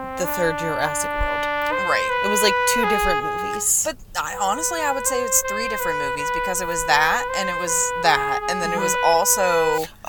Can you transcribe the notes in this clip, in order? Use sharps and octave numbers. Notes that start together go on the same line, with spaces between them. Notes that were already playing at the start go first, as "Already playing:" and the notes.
Already playing: C4
D4
C5
B4
G#4
G#4
B4
C5
C5
B4
B4
B4
C5
B4
G#4
G#4
B4
B4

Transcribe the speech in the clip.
the third Jurassic World. Right. It was like two different movies. But I, honestly, I would say it's three different movies because it was that and it was that, and then it was also